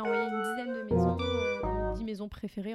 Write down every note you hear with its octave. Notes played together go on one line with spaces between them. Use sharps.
A#4 F#5
A4
C5
F2 B2 F3 B3 A#4
B4 D6
G#1 F#3 D#4